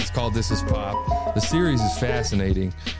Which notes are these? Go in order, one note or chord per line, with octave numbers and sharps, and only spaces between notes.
B5
C#4
C5
B5
F5
E5
D#4
E4
F#5
E5
A4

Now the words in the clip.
It's called This Is Pop. The series is fascinating.